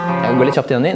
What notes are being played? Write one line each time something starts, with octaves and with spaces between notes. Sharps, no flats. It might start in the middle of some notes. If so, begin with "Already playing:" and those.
Already playing: F3 G4
C#3
C#3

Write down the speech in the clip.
jeg går litt kjapt igjen i.